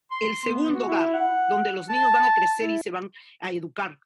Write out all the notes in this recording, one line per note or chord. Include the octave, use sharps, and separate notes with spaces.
C6
B3
F#4
E4
F#5
A5
E4